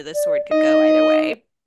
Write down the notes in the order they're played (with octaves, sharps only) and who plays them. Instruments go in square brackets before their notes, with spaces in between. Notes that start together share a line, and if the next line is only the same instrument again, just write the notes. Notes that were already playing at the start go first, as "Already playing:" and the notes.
[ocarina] D5
[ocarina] D#4 [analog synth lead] D#5